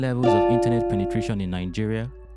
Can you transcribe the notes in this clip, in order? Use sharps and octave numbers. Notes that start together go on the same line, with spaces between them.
F4 D5 A5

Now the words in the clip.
levels of internet penetration in Nigeria,